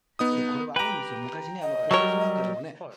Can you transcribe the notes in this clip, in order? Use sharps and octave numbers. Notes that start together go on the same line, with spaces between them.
B3 D#4 D#6
G4 B4 G5 A#5
D#5
F#3 G3 F#4 A4 A#4 C#5